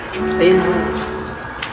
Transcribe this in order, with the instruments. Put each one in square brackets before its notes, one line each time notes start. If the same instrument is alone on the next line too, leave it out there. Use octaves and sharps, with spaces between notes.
[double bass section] D#2 A3 [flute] F#4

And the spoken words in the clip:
أي أنه